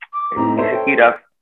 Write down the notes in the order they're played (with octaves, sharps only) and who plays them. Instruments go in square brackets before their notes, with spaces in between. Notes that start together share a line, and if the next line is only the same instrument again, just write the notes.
[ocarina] D6
[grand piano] A2 C4 D#4 [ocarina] A#5
[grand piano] A4 C5 C#5 [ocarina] E5
[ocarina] G5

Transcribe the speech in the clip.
eh, hice giras